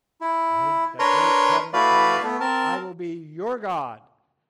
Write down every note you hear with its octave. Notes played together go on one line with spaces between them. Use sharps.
E4
D4 A#4 B4 C#5 A#5 C6
A3 E4 F#4 B4 D5 F5
A3 B3
C4 A#4 A5